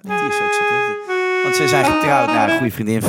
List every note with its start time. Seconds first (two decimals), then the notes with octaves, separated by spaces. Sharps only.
0.09 G#4
0.29 G#4
1.08 F#4
1.83 C#4
1.88 D#4
2.08 C#4
2.28 D#4
2.37 C#4
2.47 E4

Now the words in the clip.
ja. Atia is ook. zat heel te... Want ze zijn getrouwd naar een goede vriendin.